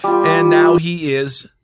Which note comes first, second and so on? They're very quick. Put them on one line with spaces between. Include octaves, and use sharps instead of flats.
G3 F4 G4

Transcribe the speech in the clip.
And now he is